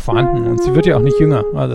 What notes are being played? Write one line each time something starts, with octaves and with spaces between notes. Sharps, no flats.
F4
F4
F4
F#4
G#4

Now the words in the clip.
vorhanden. Und sie wird ja auch nicht jünger. Also